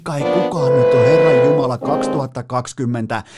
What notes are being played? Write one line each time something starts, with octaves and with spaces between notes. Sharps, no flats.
F3 A#3 B3 D4
F2 A3 C4 B4
D#2 D3 G#3 C4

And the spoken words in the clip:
kai kukaan nyt ole Herran Jumala 2020